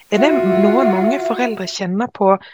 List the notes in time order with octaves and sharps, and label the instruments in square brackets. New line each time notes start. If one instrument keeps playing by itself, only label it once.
[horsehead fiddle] F4 F#4 [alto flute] E5